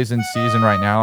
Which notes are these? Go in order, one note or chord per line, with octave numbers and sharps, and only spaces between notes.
F#5
D#5